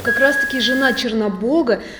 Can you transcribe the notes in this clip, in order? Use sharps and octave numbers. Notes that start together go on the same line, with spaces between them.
G#6